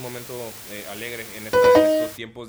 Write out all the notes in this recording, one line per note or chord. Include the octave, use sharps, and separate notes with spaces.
B4
B4
D#4